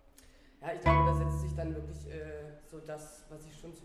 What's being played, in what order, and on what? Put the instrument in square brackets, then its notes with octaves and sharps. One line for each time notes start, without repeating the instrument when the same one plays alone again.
[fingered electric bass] D2 [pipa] E4 B4 C#6